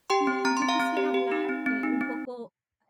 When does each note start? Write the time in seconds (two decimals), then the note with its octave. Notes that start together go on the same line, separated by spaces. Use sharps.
0.10 G4 G5 C6
0.27 C4
0.45 C4 A#5
0.57 C6
0.62 C4
0.69 F5 A#5
0.79 C4
0.97 G4
1.14 G4
1.32 D#4
1.49 C4
1.66 C4
1.83 D#4
2.01 C4